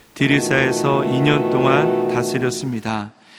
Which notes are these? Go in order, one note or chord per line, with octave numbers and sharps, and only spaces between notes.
B2 D#3 E3 A3 F4 F#4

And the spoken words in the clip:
디리사에서 2년 동안 다스렸습니다.